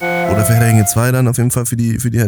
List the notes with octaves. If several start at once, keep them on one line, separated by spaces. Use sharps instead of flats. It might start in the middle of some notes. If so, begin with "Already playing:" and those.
Already playing: F3 F#5
E5
F5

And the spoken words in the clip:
oder für Herr der Ringe 2 dann auf jeden Fall für die, für die Herr